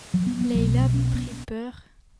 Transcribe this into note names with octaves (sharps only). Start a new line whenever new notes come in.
F#3
B3
B3
B1 B2 F#3
B3
C#4
B3